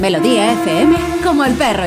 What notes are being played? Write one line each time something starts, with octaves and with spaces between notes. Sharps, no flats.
E4 F4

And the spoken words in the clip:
Melodía FM, como el perro